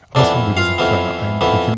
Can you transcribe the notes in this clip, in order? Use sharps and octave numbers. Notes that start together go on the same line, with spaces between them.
F2 E3 B3 D4 D5
F4 F5
F2 E3 B3
F2 E3 B3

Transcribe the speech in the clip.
Aber es war wieder so ein kleiner Einblick in